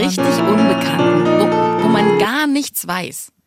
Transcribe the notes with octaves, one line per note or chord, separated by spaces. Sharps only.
A#2 F3 C#4
E4
C#4
C#4
A#2 F3 D4
D#4
A4
C#3 F3 A4
G#4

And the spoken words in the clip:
richtig Unbekannten, wo, wo man gar nichts weiß.